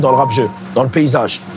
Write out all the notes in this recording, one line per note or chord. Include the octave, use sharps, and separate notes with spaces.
A#5